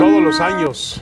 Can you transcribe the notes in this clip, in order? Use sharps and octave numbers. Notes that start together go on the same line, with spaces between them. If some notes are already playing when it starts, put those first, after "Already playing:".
Already playing: D#4